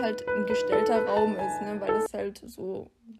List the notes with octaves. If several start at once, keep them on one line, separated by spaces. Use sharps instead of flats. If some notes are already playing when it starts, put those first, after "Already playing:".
Already playing: B4
B4
B4
A4
B4
A5
G#5
A4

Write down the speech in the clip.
halt ein gestellter Raum ist, ne? weil es halt so